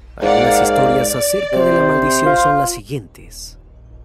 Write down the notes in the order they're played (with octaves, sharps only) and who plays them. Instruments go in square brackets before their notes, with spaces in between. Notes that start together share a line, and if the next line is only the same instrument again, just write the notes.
[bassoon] G#2 [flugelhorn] A#3 [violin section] D5 F5 F#5
[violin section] D5
[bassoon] C3 [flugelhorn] C5
[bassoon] F4